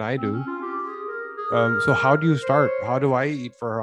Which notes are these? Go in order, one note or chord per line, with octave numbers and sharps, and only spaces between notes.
C4
C#4
F4
G4
G#4
A#4
G#4
A#4
C5
C#5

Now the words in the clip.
I do? Um, so how do you start? How do I eat for?